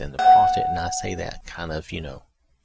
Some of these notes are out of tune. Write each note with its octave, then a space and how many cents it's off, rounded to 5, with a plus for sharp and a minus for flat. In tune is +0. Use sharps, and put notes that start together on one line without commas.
F#5 +0